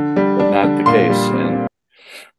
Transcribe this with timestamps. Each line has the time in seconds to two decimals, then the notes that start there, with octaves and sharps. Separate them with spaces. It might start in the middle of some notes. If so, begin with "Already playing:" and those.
Already playing: D3
0.16 G3
0.39 D4
0.63 D3
0.86 A#2 C6
1.10 G3
1.33 C4